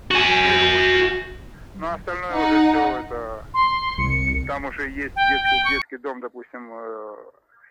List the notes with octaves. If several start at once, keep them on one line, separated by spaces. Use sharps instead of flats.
F#4 G#5
D#4 F#5
C6
C2 C#7
C2
G5
G5
C#6